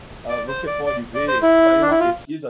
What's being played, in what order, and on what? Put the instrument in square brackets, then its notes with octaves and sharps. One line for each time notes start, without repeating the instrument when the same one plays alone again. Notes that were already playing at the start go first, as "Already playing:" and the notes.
[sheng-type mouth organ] D5
C5
D5
D5
D5
C5
E4
D4
E4
F4